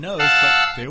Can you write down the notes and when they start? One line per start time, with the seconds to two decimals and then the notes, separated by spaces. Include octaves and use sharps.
0.19 F5 F#5 A5 E6